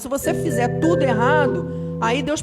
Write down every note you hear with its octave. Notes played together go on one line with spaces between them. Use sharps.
E2 C3 E3 D5
D5
C5
B4
F2 E3 F4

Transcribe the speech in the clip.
se você fizer tudo errado, aí Deus